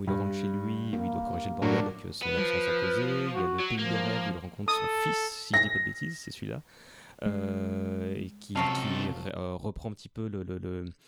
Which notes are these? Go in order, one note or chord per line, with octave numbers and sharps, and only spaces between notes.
G2
A#3
A2 F#3 A#3 D4
B3 B4
F3
F#4
F#3
F3 A#3
A4 D#6
A#6
G#3
C#2 C3 F3 F#3 A4 F5 A5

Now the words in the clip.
où il rentre chez lui, où il doit corriger le bordel que son mm. absence a causé. Il y a le pays des rêves où il rencontre son fils, si je dis pas de bêtises, c'est celui-là, et qui, qui reprend un petit peu le, le, le,